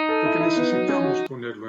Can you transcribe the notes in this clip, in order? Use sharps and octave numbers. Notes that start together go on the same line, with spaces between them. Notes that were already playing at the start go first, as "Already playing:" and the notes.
Already playing: D#4
A4
E4
E4
B3
F#3
C#4
F#4